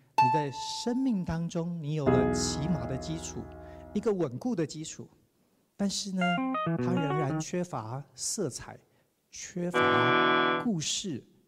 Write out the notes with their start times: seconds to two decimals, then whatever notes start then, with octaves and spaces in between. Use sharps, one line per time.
0.18 A5
2.06 B1 E2 G#4
6.21 F5
6.38 C4
6.54 D#5
6.66 E3
6.79 B2
6.97 C#4
7.10 F#4
7.30 D#3
9.73 B2 D3 E3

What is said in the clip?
你在生命当中，你有了起码的基础，一个稳固的基础。但是呢，它仍然缺乏色彩，缺乏故事。